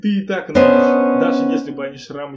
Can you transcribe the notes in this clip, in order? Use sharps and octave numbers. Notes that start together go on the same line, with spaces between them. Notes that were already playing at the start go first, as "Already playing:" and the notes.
B3 C#4 D4 C5 D#5